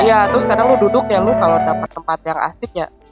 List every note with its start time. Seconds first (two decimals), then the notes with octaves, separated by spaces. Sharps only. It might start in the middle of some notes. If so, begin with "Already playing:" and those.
Already playing: E2 B2 B3 E5
0.24 D5
0.29 B2 B4
0.33 A3
0.39 A4
0.51 E5
0.62 F#5
0.72 E5
1.16 A2 F#3 A3 E5
1.27 E5
1.38 D5
1.48 F#5
1.59 F#5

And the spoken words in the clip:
Iya, terus kadang lu duduk ya lu kalau dapat tempat yang asik ya